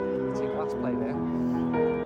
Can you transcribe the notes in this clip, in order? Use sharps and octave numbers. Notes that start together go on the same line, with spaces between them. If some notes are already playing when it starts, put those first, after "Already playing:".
Already playing: C2 G3 B4
C3
G#3
C#2
B2
C#2
E2
B2
E2
C#2 A#4